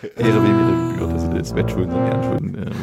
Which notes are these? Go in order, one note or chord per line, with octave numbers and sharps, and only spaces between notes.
B2 E4
E2
A#1 A2
A#2 C4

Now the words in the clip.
Ehre wem ihre gebührt. Also das Wettschulden sind Ehrenschulden.